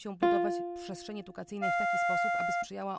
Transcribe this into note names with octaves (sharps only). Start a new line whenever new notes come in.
F4
F5